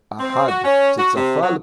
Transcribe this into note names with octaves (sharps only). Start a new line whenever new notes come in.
C4
F#4
C#4
F#4
C3
F#3